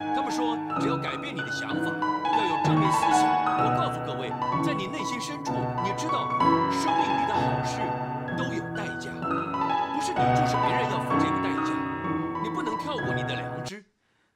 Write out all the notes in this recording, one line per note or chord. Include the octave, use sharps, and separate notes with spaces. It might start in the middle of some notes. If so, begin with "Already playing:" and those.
Already playing: G#2 D#3 G#5
A5
E6
C#2 C#3 E3 D#6
D#6
F#6
G#2 E3 F#6
B5
G#5
A5
D#2 D#3
C#6
B5
A5
G#5
F#5
D#6
C#2 B2 E6
A5
B5
D#2 C#3 E3 C#6
B5
C#2 B2 A5
B5
C#6
C#6
F#2 E3 B5
G#5
A5
G#5
C#2 B2 A5
A5
E2 B2 G#6
F#6
F#2 E3 E6
D#6
E6
B5
A5
G#5
C#2 B2 F#5
B5
A5
F#2 D#3 C#6
D#6
E2 D#3 C#6
B5
B5
C#2 B2 G#6